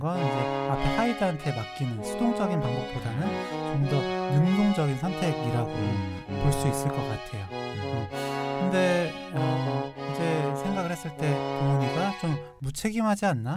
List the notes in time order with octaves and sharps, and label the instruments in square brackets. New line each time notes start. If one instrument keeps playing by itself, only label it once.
[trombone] C#3 [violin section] D#4 G#4 C#5
[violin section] C#4 G#4 D#5 F#5
F#4 D#5 F#5
[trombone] G#3 [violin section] B3 F#4 B4
[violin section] C#4 B4 F#5
[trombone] F#3 [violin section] B3 D#4 G#4 D#5 G#5
[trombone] D#3
[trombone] F#3 [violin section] F#4 D#5 G#5
[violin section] G#4 C#5 F#5
[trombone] D#3 [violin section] F#4 D#5 F#5
[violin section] D#4 B4 G#5
[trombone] C#3 [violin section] F#4 B4 G#5
[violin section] F#4 D#5 G#5
[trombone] B2 [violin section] G#4 B4 G#5
[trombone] C#3
[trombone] C#3 [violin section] B3 F#4 C#5 F#5
[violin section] C#4 F#4 D#5 G#5
[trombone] D#3 [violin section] D#4 B4 G#5
[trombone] C#3
[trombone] C#3 [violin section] B3 G#4 D#5
[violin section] C#4 B4 F#5
[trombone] C#3 [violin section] D#4 B4 D#5 F#5
[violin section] F#4 B4 G#5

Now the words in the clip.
건 이제 앞에 하이드한테 맡기는 수동적인 방법보다는 음, 좀더 능동적인 선택이라고 음, 음. 볼수 있을 것 같아요. 음. 어. 근데 어 이제 생각을 했을 때 동훈이가 좀 무책임하지 않나?